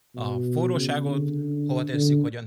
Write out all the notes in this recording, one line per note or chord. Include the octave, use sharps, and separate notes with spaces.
B2
C#3
D3
D3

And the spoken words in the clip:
a forróságot hova tesszük, hogyan